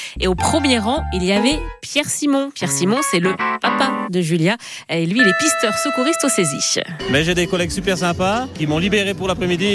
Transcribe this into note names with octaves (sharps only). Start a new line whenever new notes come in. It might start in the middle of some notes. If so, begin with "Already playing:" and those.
B1
F2 F5 G5 A5
D2
B3 A#4 B4 G#5
E1
C#3
C#5
E2 F#3 C#4
A3 E4 F#4 G4 A4 C5
G3 G#3 B3 C4 D4 C#5
E5 A6